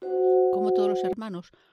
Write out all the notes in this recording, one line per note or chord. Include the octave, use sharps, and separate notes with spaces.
F#4 C5 F#5